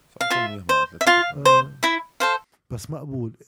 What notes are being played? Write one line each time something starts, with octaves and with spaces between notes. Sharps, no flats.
F5
F4 E5
C5
E5
F4 F5
C5
E4 E5
A4 C5 F5